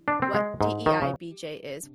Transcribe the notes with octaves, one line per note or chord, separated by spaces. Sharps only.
D4
C4
G#3
G#2
D#3
C#3